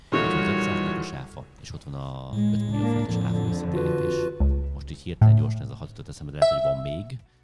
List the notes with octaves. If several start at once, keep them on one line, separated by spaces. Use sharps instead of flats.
A#2 D#3 E3 G3 A3 F#4 C#5
A2 G#3
A#3 D4
F2 A2 D3
F4 F#4 B4
C#2
A2
E5